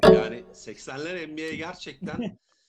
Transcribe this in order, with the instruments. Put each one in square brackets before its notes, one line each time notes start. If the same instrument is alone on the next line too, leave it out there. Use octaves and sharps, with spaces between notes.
[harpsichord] F#3 A3 D#4